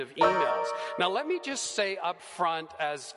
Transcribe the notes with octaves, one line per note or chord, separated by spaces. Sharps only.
A#4 D5 D#5 C#6 E6 G6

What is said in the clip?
of emails. Now, let me just say up front as